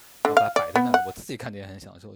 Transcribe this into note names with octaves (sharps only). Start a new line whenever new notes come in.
D3
F5
D5
B3
F#5